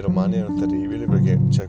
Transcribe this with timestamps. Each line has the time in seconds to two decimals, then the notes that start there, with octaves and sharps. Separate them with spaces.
0.08 F3 F#3
0.49 D4
1.08 A2 C#3 F3 F#3